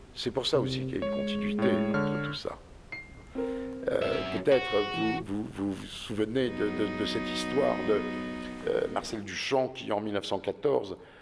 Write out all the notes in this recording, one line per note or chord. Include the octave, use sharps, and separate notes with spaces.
C3
G#3 C#5
A2 C#5
D3 C#5 F6
C7
C4 A#4
F#2 E5
F#4
E3
F#3 B3 D#4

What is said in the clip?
C'est pour ça aussi qu'il y a une continuité entre tout ça. Euh, peut-être vous, vous, souvenez de, cette histoire de euh, Marcel Duchamp qui, en 1914,